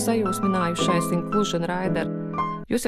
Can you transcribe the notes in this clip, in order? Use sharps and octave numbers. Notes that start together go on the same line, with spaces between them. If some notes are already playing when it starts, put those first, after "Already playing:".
Already playing: A2 G#3 B3
E6
D6
D6
E6
E3 G#3 C4 D6
C6
D6
E6
E3 G#3 D4
D6
C6